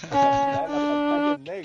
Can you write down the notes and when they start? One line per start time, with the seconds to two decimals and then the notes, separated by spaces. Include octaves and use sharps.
0.13 C#4
0.67 D4